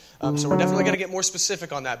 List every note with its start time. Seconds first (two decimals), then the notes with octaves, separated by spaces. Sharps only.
0.23 D3
0.51 F#3
0.80 C#4